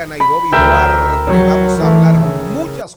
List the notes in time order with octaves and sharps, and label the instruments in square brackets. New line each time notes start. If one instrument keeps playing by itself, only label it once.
[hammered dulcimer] B5
[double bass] D2 [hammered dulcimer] A#4 E5 G5
[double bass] F#3
E3 A3
C#3